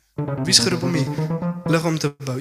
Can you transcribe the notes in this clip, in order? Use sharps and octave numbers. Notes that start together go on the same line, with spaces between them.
D3
C#3
C3
B2
A#2
B2
C3
C3
D3
D#3
E3
F3
E3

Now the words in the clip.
Wie's geroep om die liggaam te bou?